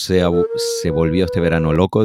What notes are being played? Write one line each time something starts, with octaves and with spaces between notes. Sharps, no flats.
A#4
A4
A#4
C5
B4
B4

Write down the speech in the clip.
se, se volvió este verano loco